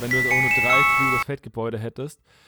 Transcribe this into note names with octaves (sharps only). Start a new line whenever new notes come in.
B6
G#5 C#7
E7
C#6 E6 C#7